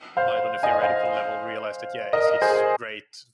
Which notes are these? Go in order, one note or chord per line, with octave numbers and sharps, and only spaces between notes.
C5 F5
D#5 G#5
C5 F5
A#4 D#5
G#4 C5